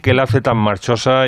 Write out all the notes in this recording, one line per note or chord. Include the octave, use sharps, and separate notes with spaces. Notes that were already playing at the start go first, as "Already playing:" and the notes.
G#2
A2
A#2